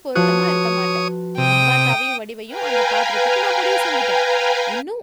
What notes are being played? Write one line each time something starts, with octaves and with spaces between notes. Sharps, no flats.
F3 F#4 B4 C#5 A5 D#6 F#6
C3 G5 D#6
B4 F5 G5 G#5 A#5